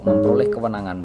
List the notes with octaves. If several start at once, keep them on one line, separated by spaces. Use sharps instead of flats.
G#2 C#5
G#3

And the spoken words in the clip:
memperoleh kewenangan